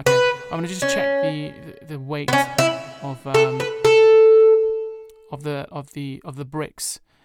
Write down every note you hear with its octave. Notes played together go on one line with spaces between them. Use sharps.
B4
C#4
B3
C#4
E4
A4
B4
A4